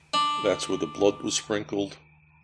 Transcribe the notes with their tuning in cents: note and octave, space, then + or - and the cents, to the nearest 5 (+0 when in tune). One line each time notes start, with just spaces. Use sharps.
D4 +5